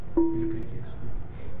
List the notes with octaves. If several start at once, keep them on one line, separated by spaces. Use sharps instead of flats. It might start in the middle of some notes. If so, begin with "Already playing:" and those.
E4